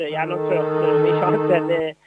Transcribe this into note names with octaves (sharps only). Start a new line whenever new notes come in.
D#3 A4